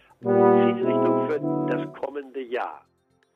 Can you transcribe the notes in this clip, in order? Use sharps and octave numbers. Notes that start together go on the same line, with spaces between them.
A#2 G3 B3
B2 G#3 C4 E4
D3 F#3 B3 E4